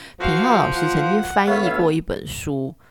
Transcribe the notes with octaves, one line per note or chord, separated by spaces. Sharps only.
F3 F#4 F5
A#2 F4 F#5
D2 A3 B3 C#5 E5 F5